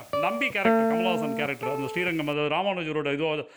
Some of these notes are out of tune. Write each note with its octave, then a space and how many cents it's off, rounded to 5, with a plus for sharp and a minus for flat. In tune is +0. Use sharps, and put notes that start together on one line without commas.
D5 -25
A3 +45
A4 -15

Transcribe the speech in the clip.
நம்பி கேரக்டர் கமலஹாசன் கேரக்டர் அந்த ஸ்ரீரங்கம் அது ராமானுஜரோட இதோ